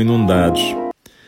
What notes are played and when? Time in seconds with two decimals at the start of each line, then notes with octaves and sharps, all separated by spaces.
0.06 F4 F#4
0.19 C#4 G#4
0.31 A#2 C4 D#4
0.48 G#3 F4 E5
0.61 A3 D4
0.76 A#4 A#5 B5